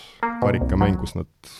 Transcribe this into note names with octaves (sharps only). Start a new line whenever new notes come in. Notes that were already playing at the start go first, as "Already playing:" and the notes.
A#3
B2
C2
F#3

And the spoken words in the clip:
karikamäng, kus nad